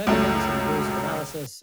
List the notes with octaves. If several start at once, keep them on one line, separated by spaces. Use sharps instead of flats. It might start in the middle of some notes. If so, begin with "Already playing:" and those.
C#2 F#2 A3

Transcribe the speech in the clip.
evidence and the rules of analysis